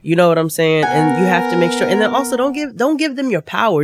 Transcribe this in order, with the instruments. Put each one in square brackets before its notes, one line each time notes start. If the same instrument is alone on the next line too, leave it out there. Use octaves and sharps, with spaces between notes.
[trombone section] B3 [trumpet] A#4 [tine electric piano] F#5 [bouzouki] G#5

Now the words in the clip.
You know what I'm saying? And you have to make sure. And then also don't give don't give them your power.